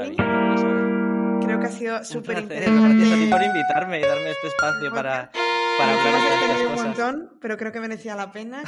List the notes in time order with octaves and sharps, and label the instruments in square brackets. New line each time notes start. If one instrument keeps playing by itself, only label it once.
[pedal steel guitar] G3 A#3 E4 A#4
[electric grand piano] A3
F#5
C#5
F6
[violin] F4 A#4